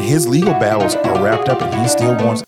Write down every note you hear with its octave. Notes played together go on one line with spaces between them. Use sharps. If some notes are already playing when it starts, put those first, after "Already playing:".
Already playing: F4 G4
G4
E4 F#4
E4
D#4 F4
D4 E4
E4 F#4
F4 G4
F#4 G#4
F4 G4
F4 G4
E4 F#4
D4 E4
C#4 D#4
A3 B3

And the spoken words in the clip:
his legal battles are wrapped up and he still wants